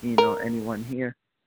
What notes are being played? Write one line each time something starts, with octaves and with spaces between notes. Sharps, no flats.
A#4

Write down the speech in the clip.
you know anyone here